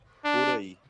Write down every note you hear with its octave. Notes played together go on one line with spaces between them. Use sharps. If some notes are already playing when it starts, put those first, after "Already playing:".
D4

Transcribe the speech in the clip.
por aí.